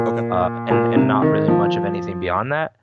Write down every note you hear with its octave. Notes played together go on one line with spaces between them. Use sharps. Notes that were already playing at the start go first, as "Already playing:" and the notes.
Already playing: A#2
A#2
C3
D#3
F3